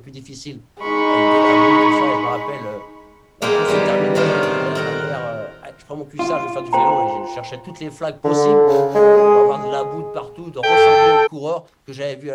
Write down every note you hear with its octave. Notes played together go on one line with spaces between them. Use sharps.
G#3 D#4 B5 C#6
G#3 A#3 B3 E4 C5 G5
D#3 E3 G3 B3
A2 D3 D#3 F4 C5
C4
C4 A#4 F#5
F4
C5 G5 A#5
D3
C#3
G#3
G#4
A4 G5